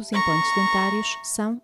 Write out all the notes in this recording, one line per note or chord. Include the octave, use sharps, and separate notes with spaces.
A#5 C#6